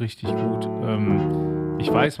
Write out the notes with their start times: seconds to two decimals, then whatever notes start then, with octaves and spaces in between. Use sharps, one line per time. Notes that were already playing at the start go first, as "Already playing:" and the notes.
0.25 A2 F#3 A3
1.07 D#2 D#3 F#3
1.87 E3 A3 D#4 F#4 A4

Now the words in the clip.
richtig gut. Ähm, ich weiß,